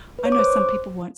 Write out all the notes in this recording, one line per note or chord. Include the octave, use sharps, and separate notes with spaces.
B4
C#5
D6
C5